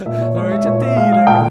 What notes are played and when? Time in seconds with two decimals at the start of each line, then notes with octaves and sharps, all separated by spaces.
0.06 A#2 E5
0.21 C#5
0.36 G#3 C#5
0.51 E5
0.66 A#2 C#5
0.81 E5
0.96 G#3 F5
1.12 F5
1.27 A#2 G5